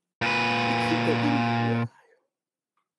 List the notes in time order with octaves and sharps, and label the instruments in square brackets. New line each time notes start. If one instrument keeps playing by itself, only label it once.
[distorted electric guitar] A#2 B4